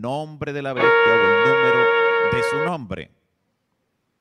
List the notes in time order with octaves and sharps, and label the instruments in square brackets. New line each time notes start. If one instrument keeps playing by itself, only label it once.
[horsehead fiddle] A#4 C#5